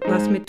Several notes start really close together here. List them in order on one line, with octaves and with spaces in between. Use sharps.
C5 D#4 G#3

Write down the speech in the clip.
was mit